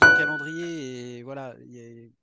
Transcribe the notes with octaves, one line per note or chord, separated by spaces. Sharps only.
F#6